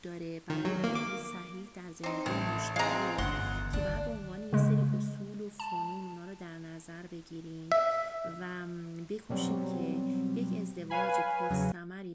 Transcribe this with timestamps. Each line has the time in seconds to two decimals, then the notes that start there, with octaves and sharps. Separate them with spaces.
0.50 D#3
0.65 F#3
0.84 A#3
0.95 D6
2.04 C4 D#4
2.26 A1 A3
2.76 G#3 C4 F5 A#5
3.18 G1 F#5 C6
3.73 D3 D#3 D4
4.53 C#3 G#3
5.60 A5
7.72 E5
9.29 B2 F#3 G3 C4
10.90 B4 C#5 F5 G#5 B5
11.50 E2 C#3 F#3